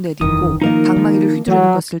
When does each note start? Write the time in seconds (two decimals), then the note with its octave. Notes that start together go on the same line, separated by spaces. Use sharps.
0.21 D#1 F2 D#3 E3 D#6
0.61 D#3 F3 A#3 D#4 A#4 D#5
0.96 D#3
1.48 E3 F#3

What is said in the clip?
내딛고 방망이를 휘두르는 것을